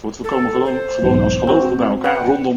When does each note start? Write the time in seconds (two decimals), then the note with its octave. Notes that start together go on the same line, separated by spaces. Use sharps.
0.24 A4
0.65 C5
1.02 B1 E2 G#2
1.47 C4 F#4
2.04 B4 F#5 G5